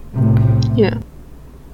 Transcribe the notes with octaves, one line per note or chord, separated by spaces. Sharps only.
B1 A2 C3